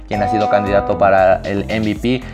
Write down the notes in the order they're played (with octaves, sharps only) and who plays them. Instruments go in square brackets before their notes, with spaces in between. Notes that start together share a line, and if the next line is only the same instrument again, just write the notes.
[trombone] B3 [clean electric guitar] F#5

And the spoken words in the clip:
ha sido candidato para el MVP.